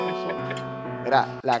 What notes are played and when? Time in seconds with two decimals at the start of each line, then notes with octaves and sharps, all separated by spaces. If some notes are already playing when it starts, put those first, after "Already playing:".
Already playing: F#3 A3 B3
0.38 C2
0.85 B2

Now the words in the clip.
consolas. Mira, la